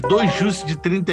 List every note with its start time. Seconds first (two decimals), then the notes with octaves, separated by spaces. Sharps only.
0.04 B4
0.12 D#5
0.20 G5
0.28 C#5
0.36 G4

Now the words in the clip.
dois jus de 30